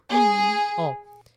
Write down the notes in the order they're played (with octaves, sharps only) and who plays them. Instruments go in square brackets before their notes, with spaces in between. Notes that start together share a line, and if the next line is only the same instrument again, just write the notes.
[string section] G#4